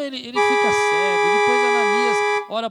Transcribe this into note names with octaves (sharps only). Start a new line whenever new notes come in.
G#4 B5 D6